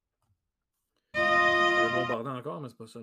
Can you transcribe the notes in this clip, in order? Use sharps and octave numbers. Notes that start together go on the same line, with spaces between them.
F4 D#5